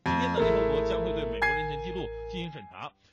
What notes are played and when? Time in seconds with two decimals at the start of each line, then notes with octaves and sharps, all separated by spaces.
0.06 F2
0.37 A1 G#3 A3 E4 A#4
1.42 G#5 G#6 C7